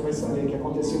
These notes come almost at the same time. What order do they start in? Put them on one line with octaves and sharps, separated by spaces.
A2 E3 A#3 C#3 C#4